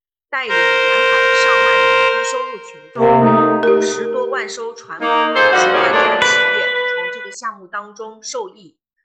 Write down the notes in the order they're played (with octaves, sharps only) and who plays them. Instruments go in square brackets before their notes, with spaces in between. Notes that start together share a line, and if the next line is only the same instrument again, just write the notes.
[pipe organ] A#4 C5
[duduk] C3 [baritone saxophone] A#3
[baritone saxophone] A3 [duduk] D#4
[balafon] G4 A#4
[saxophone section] A#3 D#4
F4 G#4 A4 C5
F3 G3 F#4
A#2 C#3 F3 G3 C#4 D#4
F#3 A3 A#3 D4
[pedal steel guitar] B4